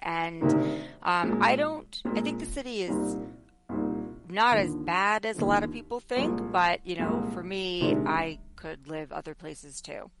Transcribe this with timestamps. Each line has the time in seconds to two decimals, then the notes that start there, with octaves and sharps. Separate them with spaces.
0.41 D2 C3 D#3 A#3 D#4
1.22 A#2 G#3 C4
2.05 A#2 G#3 C4
2.87 C2 A#2 G3 C4 D#4
3.69 C2 A#2 G3 C4 D#4
4.51 D#2 D3 F3
5.34 D#2 D3 F3
6.16 C2 A#2 F3 G#3
6.99 C2 A#2 F3 G#3
7.81 C3 D#3 G#3 D4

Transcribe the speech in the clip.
And um, I don't. I think the city is not as bad as a lot of people think, but you know, for me, I could live other places too.